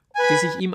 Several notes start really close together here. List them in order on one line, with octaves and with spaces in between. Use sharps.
G#5 B4 B5